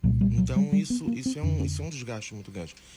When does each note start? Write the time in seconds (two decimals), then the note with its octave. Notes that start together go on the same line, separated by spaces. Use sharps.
0.03 C2 A#2 F#3
0.21 G3
0.38 F#3
0.56 G3
0.72 G3
0.90 B3
1.07 A#3
1.26 C4
1.43 F2 D4
1.46 D3
1.60 C#4